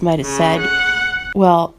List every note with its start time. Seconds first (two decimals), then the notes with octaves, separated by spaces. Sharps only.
0.22 C#3
0.58 F#5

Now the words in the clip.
might have said, well,